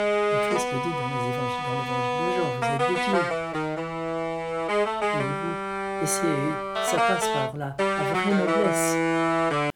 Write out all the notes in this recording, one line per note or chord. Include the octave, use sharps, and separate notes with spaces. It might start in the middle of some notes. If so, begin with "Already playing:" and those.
Already playing: G#3
A#3
B3
A#3
B3
B3
F3
E3
D#3
E3
G#3
A3
G#3
G3
A3
B3
A#3
A3
G3
F#3
D#3
E3
E3
D3